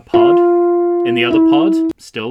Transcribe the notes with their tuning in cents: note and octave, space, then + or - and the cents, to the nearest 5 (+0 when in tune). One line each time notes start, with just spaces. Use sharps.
F4 -5
E4 -25